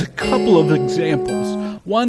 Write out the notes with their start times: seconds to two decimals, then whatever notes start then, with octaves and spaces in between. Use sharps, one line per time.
0.21 D3 G#3 C#4 F#4
1.28 G#3 G5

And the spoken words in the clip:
a couple of examples. One